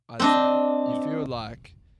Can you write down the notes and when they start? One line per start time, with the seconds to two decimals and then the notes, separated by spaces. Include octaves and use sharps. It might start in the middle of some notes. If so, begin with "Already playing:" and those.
0.20 C4 D4 D#5